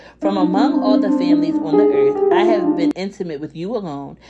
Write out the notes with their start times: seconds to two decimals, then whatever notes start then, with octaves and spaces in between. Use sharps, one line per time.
0.22 D#4
0.39 D4
0.55 C4
0.71 D4
0.86 C4
1.08 D4
1.30 D#4
1.51 D4
1.73 G#4
1.93 G#4
2.15 G4
2.31 F4
2.47 D#4
2.64 D4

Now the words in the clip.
From among all the families on the earth, I have been intimate with you alone.